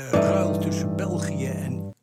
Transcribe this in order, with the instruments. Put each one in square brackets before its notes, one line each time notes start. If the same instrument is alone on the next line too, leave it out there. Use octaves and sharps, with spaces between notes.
[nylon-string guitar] G2 [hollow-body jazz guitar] E3 A3 D#4 [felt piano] D5 E5